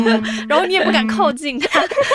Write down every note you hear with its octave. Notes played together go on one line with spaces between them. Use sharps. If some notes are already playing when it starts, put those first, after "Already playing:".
Already playing: A3
A3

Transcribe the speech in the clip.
然后你也不敢靠近他，